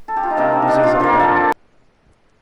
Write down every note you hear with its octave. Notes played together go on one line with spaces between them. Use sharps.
A4
G4
F4
D#4
C3 D#3 A#3 D4
C4
D#4
D4
F4
D3 F3 A#3
A4